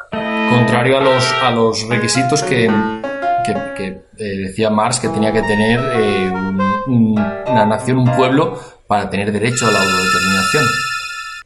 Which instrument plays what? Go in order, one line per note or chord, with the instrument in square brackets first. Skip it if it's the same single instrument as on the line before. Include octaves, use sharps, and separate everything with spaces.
[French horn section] F2 D#5 [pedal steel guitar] A3 E4
[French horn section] G4 A#4 [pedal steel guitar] A4 E5
[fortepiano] G#3
F4
F#3
A2
C#4
F4
C#4
[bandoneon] E3
A#5
E5
F#4
A#4
C5
[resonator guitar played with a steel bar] G3 G4 A#4 E5 G#5
G4 B4 D#5 A5
C3
A#3 D4 B4 C5 D#5 F5
B3
[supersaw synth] E6 F6 A6 D#7